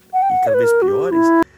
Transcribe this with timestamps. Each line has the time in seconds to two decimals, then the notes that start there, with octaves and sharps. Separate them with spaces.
0.13 F#5
0.22 G5
0.30 F#5
0.47 C#5
0.54 B4
0.63 A#4
0.82 F#4
0.88 G4
1.11 E4